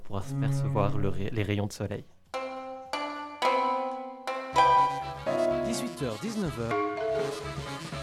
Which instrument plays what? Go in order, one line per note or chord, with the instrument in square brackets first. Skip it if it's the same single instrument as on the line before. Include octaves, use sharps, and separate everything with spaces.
[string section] C#3
[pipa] C4
D4
B3 C4
C4
B4 G5
[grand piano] B3 D#4 F4 C#5 E5
[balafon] D#4 G#4 F5 C#6
A4 E5
G#4